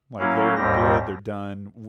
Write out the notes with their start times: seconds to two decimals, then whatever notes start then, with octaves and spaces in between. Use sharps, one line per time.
0.19 F#3 A#3 C#4 E4 F5
0.56 D#2 G#2 G3 C4 G4 A#6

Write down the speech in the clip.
Like they're good. They're done.